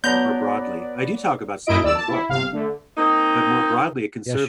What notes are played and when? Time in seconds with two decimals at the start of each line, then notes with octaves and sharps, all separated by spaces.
0.04 F#3 B3 D4 B4 D5 G6 A#6 F7
1.66 F#2 D#4 E4 D#5 D7
1.83 D#2 D5 E6
1.95 A5
2.08 E4
2.29 G1 C3 F5
2.52 D3 A3
2.98 A#3 C4 D#4